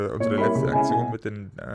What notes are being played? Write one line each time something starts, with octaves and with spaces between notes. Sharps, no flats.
A#2 C#5
G3 A#3 E4 B5
C#3 B5
G#3 C#4 E4 G#5
B2 G#5